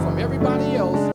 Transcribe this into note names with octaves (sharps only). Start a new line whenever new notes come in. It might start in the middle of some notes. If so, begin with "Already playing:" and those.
Already playing: F#1 F#2 E3
C#3 F#3 A3 D4
C#3 G#3 D4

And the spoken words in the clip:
from everybody else